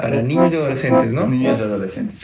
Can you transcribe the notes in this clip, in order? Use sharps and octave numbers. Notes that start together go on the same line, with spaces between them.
C#3
F3 C4 E4
C#3
F3 C4 E4
G#2
E3 G#3 C#4
G#2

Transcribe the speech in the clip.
Para niños y adolescentes, ¿no? Niños y adolescentes.